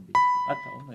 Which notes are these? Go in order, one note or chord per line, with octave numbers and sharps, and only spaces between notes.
B5